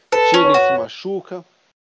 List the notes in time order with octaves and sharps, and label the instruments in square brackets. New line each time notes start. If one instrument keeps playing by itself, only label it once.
[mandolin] A4 [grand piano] B4
[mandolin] C#4
[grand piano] C#5
[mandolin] F#4